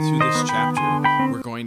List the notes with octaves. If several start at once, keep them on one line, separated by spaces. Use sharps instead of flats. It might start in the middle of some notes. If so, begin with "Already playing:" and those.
Already playing: D#3
C5 D#5
B3
G5 B5
D3 G#5 C6
G5 B5
C4